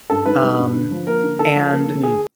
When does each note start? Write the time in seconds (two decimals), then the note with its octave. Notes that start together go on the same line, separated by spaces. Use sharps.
0.10 G2 A4
0.26 D#3 B4
0.42 G3
0.59 G2
0.75 D3
0.91 F3
1.07 A#3 A#4
1.23 D3
1.39 D3 A4
1.55 F3
1.72 A#3
1.88 D3
2.03 G#4